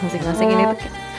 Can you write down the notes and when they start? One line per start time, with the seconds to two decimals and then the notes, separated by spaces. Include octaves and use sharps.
0.07 A#2
0.16 D3
0.26 E3
0.35 A3